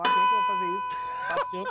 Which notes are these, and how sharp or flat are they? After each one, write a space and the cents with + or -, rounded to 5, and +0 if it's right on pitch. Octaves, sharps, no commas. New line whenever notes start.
B4 +20